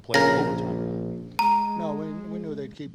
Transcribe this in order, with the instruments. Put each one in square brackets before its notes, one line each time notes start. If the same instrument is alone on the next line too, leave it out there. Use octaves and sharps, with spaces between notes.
[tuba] A#1 [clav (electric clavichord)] C#3 A#4 [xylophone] A#6
[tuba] G#3 [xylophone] A#5